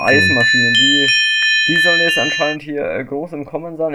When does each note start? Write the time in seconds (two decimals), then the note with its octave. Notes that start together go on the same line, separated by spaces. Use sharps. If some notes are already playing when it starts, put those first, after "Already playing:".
Already playing: D#7
0.08 A6
0.41 A6
0.75 G7
1.08 D#7
1.43 A6
1.76 A6
2.09 F7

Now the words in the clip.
Eismaschinen. Die, die sollen jetzt anscheinend hier äh, groß im Kommen sein.